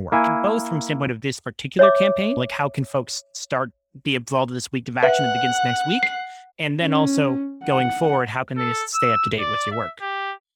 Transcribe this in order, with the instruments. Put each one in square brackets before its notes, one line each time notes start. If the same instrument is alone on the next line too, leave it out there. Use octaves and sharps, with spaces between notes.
[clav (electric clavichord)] A#3 E4 G#5
[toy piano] C#5 E5 D6
[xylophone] B4 E5 [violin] F#5 F#6
[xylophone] C7
[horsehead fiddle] C#4
F#5
[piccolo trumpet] A4
E6
D5
E5
G4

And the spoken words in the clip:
work, both from standpoint of this particular campaign, like how can folks start be involved in this week of action that begins next week, and then also going forward, how can they just stay up to date with your work?